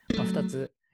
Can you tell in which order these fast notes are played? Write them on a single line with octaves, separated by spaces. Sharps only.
A#3 A3 F#3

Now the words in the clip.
まあ、二つ、